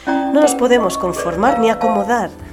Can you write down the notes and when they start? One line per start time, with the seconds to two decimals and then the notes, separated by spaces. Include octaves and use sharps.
0.07 C#4 E4 D5 G5 A#5 D#6
0.44 G#4 A#4 B4 F#5
0.78 D#5 C#6
1.16 G#4 A4 B4 D5
1.48 B4 F5 A#5 E6
1.81 C5 F5 A5